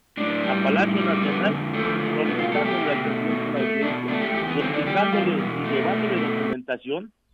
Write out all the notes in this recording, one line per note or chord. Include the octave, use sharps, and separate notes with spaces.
A2 D4
G3
A2
G3
F2 B3
D3
F3 A3
A3
B2 B3
F4
A3 A4
G4
B2
A3
B2
A3
B2 D4
A3 D4
G4
E2 G4
B3
D3 C4
D4
G3 G4
G4
E2 F4
B2
A3
B2
A3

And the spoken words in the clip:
a Palacio Nacional solicitándole al presidente una audiencia y explicándole y llevándole documentación